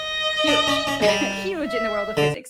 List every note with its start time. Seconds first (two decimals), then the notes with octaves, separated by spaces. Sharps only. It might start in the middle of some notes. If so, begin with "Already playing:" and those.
Already playing: D#5
0.48 D4
0.67 C#4
0.87 C#4
1.02 G#3
1.07 G3
1.66 E5
2.17 D3